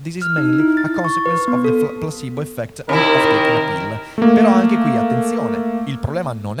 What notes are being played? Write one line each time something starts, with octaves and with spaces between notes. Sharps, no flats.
F6
D#4
E4
A6
C#6
B4
B3
A4
C3 D#3 E4 A#4
A3 A#3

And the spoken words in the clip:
this is mainly a consequence of the placebo effect on- of taking a pill. Però anche qui, attenzione, il problema non